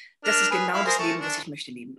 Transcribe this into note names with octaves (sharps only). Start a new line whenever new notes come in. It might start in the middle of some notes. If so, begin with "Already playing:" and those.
D4 A#4 F6
G#4 B4
E4 F5
G#4 A#4 C5
A3 A4 C#6
D4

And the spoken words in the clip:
das ist genau das Leben, was ich möchte leben.